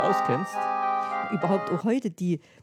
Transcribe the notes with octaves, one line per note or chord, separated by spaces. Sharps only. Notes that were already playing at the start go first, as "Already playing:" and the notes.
Already playing: G#3 C4 G4
A#5
A#5
G#3 C4 G4 G#5
G5
G5
F5
G#3 C#4 G#4 D#5